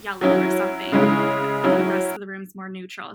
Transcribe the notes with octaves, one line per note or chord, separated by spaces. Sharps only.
F#3 C#4 E4
C#3 G#3 C#4 E4
F#3 C#4 E4